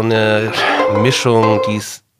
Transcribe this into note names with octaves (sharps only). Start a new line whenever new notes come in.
F3
F3
G3
D4
C5
B4
C5